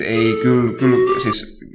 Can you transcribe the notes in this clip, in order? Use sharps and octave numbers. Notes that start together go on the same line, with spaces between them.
G#4
A4
F#4
G4